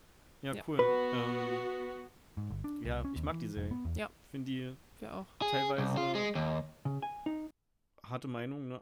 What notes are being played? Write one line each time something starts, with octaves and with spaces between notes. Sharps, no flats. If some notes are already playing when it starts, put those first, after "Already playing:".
B3 F#4 B4
G#2
G1
D4
C2
C#4
D#2
E3
F1
B3
E2
G#4
C2
F4
G#3
D#2
C#3
G#5
D#4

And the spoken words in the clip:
Ja, Ja. cool. Ähm, ja, ich mag die Serie. Ja. Ich finde die. Wir auch. teilweise harte Meinung, ne?